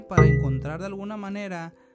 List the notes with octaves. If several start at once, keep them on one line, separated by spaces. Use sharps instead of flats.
C#2 C3 D#3 G#4 B6